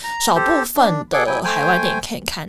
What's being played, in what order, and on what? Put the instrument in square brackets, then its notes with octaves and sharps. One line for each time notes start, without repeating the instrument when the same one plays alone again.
[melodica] A#5
G4 A4 C5
D4
G#4 A4 F#5 D6
F#3 E4 G5 G#5
A3 C5 G5 G#5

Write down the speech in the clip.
少部分的海外电影可以看。